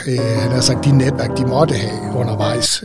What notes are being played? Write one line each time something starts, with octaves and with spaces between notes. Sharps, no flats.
C3 C#5
F2
D#3
F1
E3
C3
G3
C2
F3
G#2
G#1
G#1
D#3 D5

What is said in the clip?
øh, han har sagt, de netværk, de måtte have undervejs.